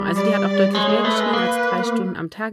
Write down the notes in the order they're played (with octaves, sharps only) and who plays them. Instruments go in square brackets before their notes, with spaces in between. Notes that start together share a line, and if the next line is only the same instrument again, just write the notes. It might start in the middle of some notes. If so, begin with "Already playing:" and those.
Already playing: [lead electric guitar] G3
[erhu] D5
[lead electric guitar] G#3 [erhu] C#5
[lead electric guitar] G#3
[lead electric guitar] A3 [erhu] B4
[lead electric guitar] G#3
[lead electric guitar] A#3 [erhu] B4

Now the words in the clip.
Also die hat auch deutlich mehr geschrien als drei Stunden am Tag.